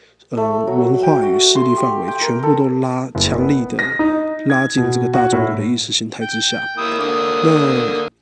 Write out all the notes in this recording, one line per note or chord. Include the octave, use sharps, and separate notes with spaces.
A3
F#3
G5
F#4
C6
G4
G5
A#4
A4
F#1
B3
A#6
D#4
G#6
B2
F#4
A2
G5
A#3 E4 D#6
D3 A#3 D#6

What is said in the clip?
呃文化与势力范围，全部都拉强力的拉进这个大中国的意识形态之下。那